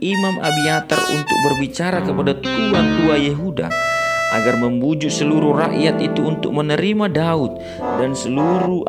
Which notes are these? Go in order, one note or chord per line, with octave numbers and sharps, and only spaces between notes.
A#5
F#5
F#4
A5
F#2
C4
D2 D#4
E5
E3 G3 A3 D4
F#2 B2 F#3 B3 D4
G3
D3 F#3 G3 A#3 B3 C#4